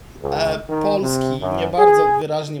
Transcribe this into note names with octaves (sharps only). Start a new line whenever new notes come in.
C#2
D#3
C3
F#2
G#4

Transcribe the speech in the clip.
e, polski nie bardzo wyraźnie